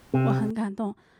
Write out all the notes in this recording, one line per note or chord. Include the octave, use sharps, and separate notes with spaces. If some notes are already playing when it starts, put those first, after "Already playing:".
C3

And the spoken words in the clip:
我很感动。